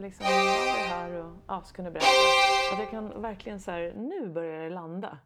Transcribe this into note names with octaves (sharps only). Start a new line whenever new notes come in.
G4 C5 D#5 G5
G4 C5 G5